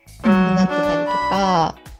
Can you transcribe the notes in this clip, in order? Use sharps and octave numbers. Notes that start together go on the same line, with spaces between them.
F#3
D4
B5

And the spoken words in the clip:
になってたりとか、